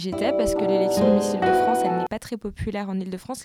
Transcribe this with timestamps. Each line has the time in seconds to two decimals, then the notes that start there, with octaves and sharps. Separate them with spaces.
0.12 G3 E4
0.55 B2 D#3 D4
0.97 G#3 C5
1.42 E4 F#4 B4
1.86 A4 G#5 A5